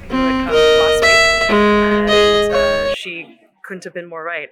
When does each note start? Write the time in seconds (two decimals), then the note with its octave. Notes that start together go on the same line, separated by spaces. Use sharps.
0.10 C4
0.50 A#4 D#5
1.02 E5
1.49 G#3
2.08 G#4 D#5
2.51 C#5